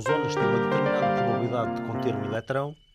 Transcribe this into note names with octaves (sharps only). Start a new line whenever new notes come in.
C5
D3 A#4
G4
G3 A#3 A#4
D3 C5
D5
G3 A#3 F5
F5
C3
A#3 F4
C3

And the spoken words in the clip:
zonas que têm uma determinada probabilidade de conter um eletrão,